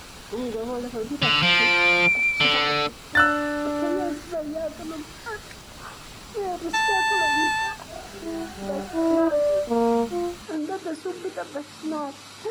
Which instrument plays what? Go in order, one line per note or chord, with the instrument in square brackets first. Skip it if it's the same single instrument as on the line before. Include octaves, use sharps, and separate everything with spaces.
[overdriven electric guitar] D3 [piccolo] F7
[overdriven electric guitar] F3 [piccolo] D7
[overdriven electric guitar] D3
[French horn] D4 [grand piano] E6 F#6 A6
[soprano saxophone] A5
[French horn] E4
G3
E4
D5
A#3
F4